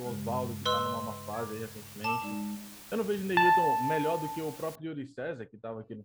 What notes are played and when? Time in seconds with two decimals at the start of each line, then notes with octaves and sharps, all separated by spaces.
0.04 G2 C#3 G#3
0.66 B4 D#5 C6 E6
1.33 A#5 D6 G#6
2.04 A5 D6 E6
2.22 G#3 D#4 D5
3.37 A5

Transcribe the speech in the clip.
o Oswaldo, que está numa má fase aí recentemente. Eu não vejo Neilton melhor do que o próprio Yuri César, que estava aqui no